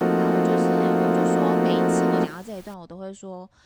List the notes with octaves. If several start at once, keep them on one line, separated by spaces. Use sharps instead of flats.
F3 A3 A#3 C4 D#4 F#4